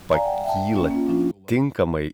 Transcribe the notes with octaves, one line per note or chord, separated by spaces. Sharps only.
D5 F5 G#5 A#5
F#5 G5
E5 G5 A5
A#3 C#4
A#3 C#4 F4
F3 C#4 D4 F4